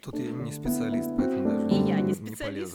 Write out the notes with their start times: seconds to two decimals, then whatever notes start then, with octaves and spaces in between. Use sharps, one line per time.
0.13 A3 D4
0.40 D3
0.65 B3 E4
0.92 B3 E4
1.18 C4 F#4
1.45 A3 D4
1.71 D3 G3
1.98 A3 F#4